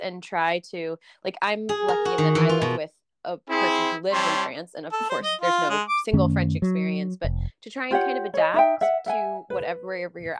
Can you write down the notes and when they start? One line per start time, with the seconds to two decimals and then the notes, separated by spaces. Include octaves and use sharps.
1.69 G#4
1.88 A#4
2.05 F#4
2.18 D#3
2.35 E3
2.49 F4
2.62 B2
3.49 C4 E4 G#4
4.12 G3 C4 E4 C#5 A5 C6
4.92 A4
5.09 C5
5.24 D#5
5.41 F4
5.70 G#3
5.88 D6
6.13 F#2 D#3 A3 C#4
6.62 F#3
7.24 F1
7.91 F4 G4 C#5 F#5
8.34 C#5 D#5
8.54 D#4 E5 G5
8.81 E5 F#5
9.06 E5 F#5 G#5
9.50 B4